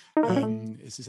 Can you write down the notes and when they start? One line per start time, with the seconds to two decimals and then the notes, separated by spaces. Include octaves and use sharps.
0.17 D#4
0.23 A#3
0.30 F#3
0.36 C#4
0.43 A3